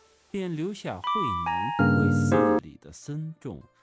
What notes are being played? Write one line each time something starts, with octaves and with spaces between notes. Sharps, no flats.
B5 D6
G#5 A#5
G2 C#3 A#3 F6
A#3 D#4 G4 G#4 C5